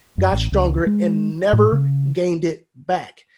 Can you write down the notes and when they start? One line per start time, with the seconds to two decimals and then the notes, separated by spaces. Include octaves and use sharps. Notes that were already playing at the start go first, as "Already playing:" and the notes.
0.18 F#2
0.33 A1
0.52 C#2
0.86 G#3
1.53 A2
1.72 C#3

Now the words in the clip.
got stronger and never gained it back.